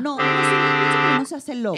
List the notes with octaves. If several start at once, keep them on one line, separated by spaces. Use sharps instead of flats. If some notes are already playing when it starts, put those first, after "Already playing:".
D3 C4 D4 G4 G#4 C5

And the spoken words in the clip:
No, uno sí lo escucha, pero no se hace loco.